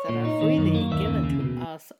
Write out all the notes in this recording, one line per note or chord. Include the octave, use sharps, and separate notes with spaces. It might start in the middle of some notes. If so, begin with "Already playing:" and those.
Already playing: C#5
A#2
D#4
D#3
F#2
A#3
D#2 E5
C#3
C#3
B2